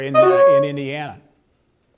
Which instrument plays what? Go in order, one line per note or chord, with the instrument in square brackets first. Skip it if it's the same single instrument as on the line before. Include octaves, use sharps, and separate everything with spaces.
[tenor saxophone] D#5
F#4
C#5